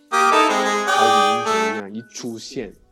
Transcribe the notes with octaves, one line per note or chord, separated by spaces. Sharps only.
A#3 G4 D#6
D#4 E4 A4
G#3 C4
G#3
G#4 D5 G5
A3